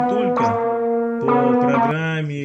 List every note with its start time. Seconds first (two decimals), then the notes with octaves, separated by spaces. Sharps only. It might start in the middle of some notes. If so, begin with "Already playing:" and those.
Already playing: B3
0.36 A#3
1.28 B3
1.73 A#3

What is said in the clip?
только по программе